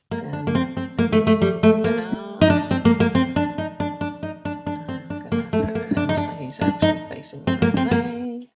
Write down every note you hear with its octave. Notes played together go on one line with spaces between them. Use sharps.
A#3
D4
A#3
C4
C4
A#3
A3
A3
G3
A3
A#3
D#4
D4
C4
A#3
A#3
C4
D4
D#4
D4
D4
D#4
D4
D4
C4
D4
A#3
A3
A#3
D4
D#4
D4
D4
D#4
C4
A#3
C4
A#3